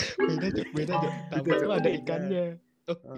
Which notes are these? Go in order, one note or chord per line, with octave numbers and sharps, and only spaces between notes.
C4 E4 F4 A4
D3 F3 D5 G#5 B5 D6
D#4 G4 A4 B4 D5
B3 G5